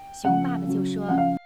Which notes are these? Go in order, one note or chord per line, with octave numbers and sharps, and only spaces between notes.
C#3 F3 F#5
C#3 F#3
C#3 F3 F#5
F5